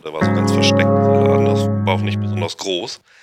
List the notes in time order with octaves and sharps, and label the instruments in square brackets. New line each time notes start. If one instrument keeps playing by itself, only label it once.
[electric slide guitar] G#2 F#3 [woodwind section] C#3